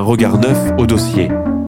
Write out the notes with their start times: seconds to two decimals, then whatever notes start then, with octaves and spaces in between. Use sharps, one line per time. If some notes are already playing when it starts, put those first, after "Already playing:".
0.18 A#3 E4
0.34 B2 D#4
0.50 F#3 D4
0.66 E2 D4
0.82 A#3
0.97 B2 E4
1.13 F#3 D#4
1.30 E2 D4
1.45 A#3 C#4